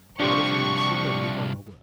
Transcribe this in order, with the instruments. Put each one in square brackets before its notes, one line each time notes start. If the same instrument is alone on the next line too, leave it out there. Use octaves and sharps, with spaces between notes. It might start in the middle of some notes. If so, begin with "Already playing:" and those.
[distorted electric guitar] C2 F3 [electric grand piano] D4 G4 C6 [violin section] C#6